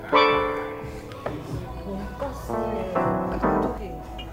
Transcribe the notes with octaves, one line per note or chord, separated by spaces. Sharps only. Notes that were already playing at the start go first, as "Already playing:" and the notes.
D4 A4 C5 B5 C#6 D6
A#2 A3
E3 F#3 C4 D4 E5 A#5
D#3 G3 A3 B3 C4 D#4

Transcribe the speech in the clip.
돈가스의 깍두기.